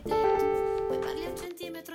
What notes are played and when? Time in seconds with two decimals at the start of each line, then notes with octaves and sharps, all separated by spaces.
0.11 A4
0.24 G4
0.35 A4